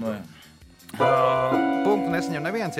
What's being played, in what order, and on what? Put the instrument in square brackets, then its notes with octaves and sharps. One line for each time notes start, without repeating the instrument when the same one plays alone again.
[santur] B4 D5 F5 [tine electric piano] C5
[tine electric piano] C#4 E4 [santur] F5 F#5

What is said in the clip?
Nu, jā. Uh, punktu nesaņem neviens